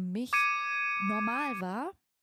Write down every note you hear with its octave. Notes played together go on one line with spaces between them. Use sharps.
D6 G#6 C#7 D#7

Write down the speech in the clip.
mich normal war.